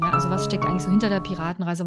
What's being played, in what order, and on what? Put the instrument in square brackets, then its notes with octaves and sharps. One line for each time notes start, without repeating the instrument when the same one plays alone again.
[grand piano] D6
C#3 E6
G#3
D3 C#6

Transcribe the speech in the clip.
Ja, also was steckt eigentlich so hinter der Piratenreise?